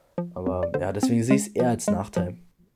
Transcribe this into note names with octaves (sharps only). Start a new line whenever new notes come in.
F3
F2
D5
D3 C5
C4
G#3
F3
G#3
F3